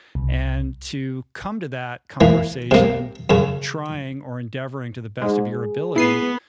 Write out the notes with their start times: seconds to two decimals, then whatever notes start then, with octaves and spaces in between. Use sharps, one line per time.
0.15 C2
2.21 E3 A#3
2.71 C3 A#3
3.30 F#2 C#3
5.22 G#2 G#3
5.52 G#4
5.96 B3 E4 C7 D#7